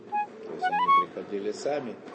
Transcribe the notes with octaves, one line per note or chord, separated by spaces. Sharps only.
G#5
F#5
G#5
B5
C#6